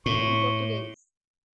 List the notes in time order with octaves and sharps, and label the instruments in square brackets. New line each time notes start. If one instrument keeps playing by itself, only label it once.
[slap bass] A2 [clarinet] C#6